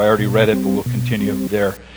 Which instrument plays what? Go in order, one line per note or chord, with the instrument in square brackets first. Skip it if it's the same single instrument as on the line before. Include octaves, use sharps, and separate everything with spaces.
[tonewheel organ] B2
G3 C4
B2
G3 C4